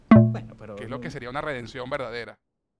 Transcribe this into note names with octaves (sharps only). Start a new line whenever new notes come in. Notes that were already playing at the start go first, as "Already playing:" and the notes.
A#2 A3